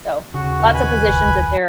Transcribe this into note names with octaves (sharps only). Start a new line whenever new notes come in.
D#2 C#3 F#4 F#5
D#2 A#2 D#3
B4 G#5 B5
F#1 C#2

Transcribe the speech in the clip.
so lots of positions if there